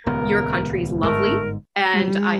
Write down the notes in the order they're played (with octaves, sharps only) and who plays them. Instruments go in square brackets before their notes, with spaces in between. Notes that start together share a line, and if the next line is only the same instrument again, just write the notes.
[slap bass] D#1 C#2 B3 [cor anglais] A#4
[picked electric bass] G1 G#2 [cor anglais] A3 [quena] A#4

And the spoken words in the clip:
your country is lovely and uh, mm.